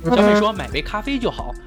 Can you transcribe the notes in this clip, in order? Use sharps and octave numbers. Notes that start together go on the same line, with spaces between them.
E3
B3
G#3